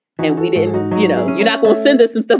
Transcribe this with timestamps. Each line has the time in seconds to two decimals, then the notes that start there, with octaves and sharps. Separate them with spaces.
0.19 E3 D#4 F#4
0.37 F#4 A4
0.55 G#2 F#4 A4
0.66 G#4
0.74 D#4 F#4
0.91 F#3 D#4 F#4
1.16 E4 G#4
1.28 C#4
1.40 C#5 E5
1.64 A3 C#5 E5